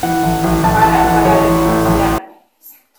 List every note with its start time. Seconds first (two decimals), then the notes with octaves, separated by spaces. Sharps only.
0.03 E3 F#5
0.23 A1
0.44 A1
0.63 A1 A5
0.82 A5
0.85 E3
0.94 F#5
1.04 E3
1.25 A1 C#5
1.45 E3
1.66 A2
1.85 A1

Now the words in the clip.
para, para beneficiarme.